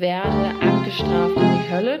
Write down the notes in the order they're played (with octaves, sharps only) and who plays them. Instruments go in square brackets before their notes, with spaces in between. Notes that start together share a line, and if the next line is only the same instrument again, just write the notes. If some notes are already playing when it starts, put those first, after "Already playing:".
[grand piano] D2 [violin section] G4
[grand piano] C3 F3 G#3 [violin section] F4
[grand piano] D2 [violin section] G4
[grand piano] C3 F3 G#3 [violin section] G#4